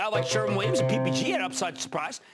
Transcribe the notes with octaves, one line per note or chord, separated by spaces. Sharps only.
C3 E3
C3
B2
C3
C3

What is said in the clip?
I like Sherwin Williams and PPG at upside surprise.